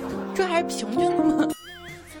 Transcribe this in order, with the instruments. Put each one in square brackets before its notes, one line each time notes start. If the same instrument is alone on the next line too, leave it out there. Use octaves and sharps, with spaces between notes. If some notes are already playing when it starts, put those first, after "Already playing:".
Already playing: [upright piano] G3 C4 F4 A#4
G3
C4 F4 A#4
[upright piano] D#3 [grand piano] F4
[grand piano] D#4